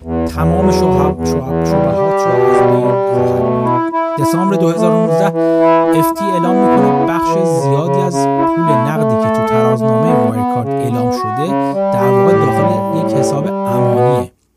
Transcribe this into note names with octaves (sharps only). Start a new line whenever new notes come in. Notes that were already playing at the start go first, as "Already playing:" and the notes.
E2
E2
F#3
E2
E2
E2
G3
G4
B2
G3
G3
B2
A3
E4
E4
E4
E3
A3
E3
E3
E4
E4
E4
B3
C#3
E4
E3
C#3
C#3
C#3
E4
A3
A3
A4
A3
A3
B3
B3
C#3
B3
F#4
C#3
G3
G4
A2
G3
A2
G3
G3
B2
B3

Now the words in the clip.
تمام شبهات رو از بین خواهد برد. دسامبر 2019 FT اعلام می‌کنه بخش زیادی از پول نقدی که تو ترازنامه وایرکارد اعلام شده در واقع داخل یک حساب امانیه